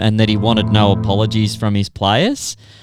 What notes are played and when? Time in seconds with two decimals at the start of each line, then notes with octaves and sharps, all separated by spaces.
0.19 F2 A2